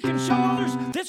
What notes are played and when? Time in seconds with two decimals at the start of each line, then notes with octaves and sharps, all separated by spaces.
0.04 C3
0.30 B3
0.57 B3